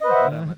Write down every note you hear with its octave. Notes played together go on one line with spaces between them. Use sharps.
B4 C5 D#5 E5 F#5